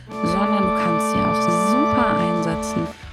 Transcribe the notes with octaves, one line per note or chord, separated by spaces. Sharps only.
A3 D5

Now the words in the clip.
sondern du kannst sie auch super einsetzen,